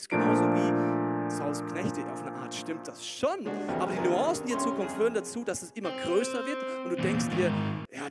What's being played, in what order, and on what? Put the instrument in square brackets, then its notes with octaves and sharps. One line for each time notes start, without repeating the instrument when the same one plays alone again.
[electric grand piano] A#2 F3 A3 D4 A#4 D7
[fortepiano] G3 G#3 D4 F#4
C2 F2 E3
D#2 D4 A#4 G#5
C2 C#4 C6
F2 G#4
[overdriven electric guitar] C4
E2 A#2
G#2 D#3